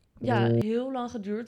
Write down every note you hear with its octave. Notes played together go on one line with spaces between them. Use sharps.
A#2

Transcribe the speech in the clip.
ja, heel lang geduurd.